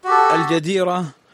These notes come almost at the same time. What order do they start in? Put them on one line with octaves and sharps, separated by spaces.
F#4 G4 A4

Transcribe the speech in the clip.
الجديرة